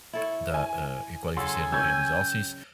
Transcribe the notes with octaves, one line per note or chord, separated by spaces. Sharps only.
E4 A4 C#5
G#5
C#3 F#3 A4 G#5 C6
C#4 G5 E6 G#6